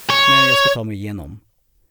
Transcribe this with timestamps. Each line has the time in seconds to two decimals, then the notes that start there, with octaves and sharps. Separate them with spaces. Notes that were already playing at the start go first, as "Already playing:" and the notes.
0.10 C#5